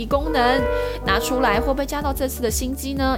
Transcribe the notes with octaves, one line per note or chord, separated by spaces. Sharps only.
D4 A#4 B4
D#3 B3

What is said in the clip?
功能拿出来会不会加到这次的新机呢？